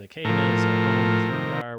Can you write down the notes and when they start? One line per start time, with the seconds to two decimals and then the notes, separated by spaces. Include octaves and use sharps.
0.24 A2 F3 A#4
1.30 C3 D#3